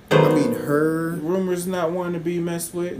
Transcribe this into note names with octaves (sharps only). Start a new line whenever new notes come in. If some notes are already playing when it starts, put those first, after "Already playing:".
D#3 F#3 A3 B3 C5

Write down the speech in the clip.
I mean, her. rumors not wanting to be messed with.